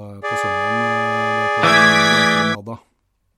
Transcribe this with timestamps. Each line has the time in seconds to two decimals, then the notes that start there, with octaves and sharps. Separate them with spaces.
0.23 G#4 D5
1.63 E3 A3 D6 G#6 B6